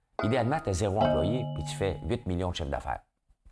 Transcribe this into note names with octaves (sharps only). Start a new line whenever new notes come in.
E3 D#6 F6
D3 D#4 E5 G#5 F#7